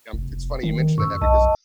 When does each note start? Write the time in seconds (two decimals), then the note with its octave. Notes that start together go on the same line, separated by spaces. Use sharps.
0.13 F1
0.63 D#3
0.98 F#2 C#6 E6
1.21 B1 D#5 A5